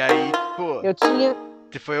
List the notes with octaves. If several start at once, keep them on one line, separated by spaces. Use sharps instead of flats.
D#3 F#4
F4
A#3 D#4 G#4